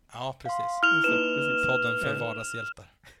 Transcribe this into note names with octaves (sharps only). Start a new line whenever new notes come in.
F5 C6
E4 F6 F7
A#3 D#4 B4 E7